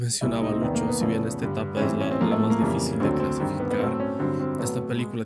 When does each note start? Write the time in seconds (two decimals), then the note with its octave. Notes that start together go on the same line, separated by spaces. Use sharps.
0.21 C2 A#2 G3 E4
0.41 D#4
0.52 C4
0.61 E2 C3 D#3 B3
0.75 A#3
0.88 B3
1.01 E2 C#3 F3 A3
1.40 G2 D3 G3
1.77 C#4
1.80 A2 E3 G3 C4
2.01 C#4
2.11 C4
2.20 A2 F3 G#3 A#3
2.31 A3
2.50 A#3
2.61 F2 C#3 E3 G3
3.00 D2 D3 F#3 A3 C4
3.20 C4
3.40 G2 D#3 G3 C4
3.60 B3
3.71 B3
3.80 A2 F#3 A3 C4
4.00 C#4
4.19 G2 D3 F#3 C4
4.40 C4
4.59 A2 F#3 A3 B3
4.99 G#3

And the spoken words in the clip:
mencionaba Lucho, si bien esta etapa es la, más difícil de clasificar, esta película